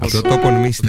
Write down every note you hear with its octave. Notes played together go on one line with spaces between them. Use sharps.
F#4
F#4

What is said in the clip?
Από το τόπον μίστε.